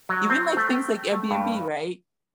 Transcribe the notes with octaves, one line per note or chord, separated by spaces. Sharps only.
F#3
C4
A3
G5
A3
G2